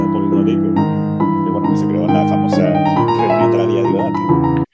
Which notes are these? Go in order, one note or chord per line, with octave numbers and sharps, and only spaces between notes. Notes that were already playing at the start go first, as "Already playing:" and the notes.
Already playing: G2 E3 B5
G2 E3
G#2 D#3 A#5
G2 E3 B5
G#2 D#3 A#5
G#2 D#3 G5
G2 D#3 C#5
D#5
G5
A#5
A#2 B5
A#5
G#5
E5
A#2 A#5
G2 E3 A#5
A#5
B5
E2 C#3 E3 B5
A#5